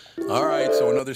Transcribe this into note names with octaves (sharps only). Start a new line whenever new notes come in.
E4 G4
D4 E5
D5
C5
A4 D5